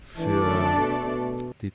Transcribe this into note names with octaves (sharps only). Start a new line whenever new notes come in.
E3 A3 D4 A4 D5
D3
B2
B2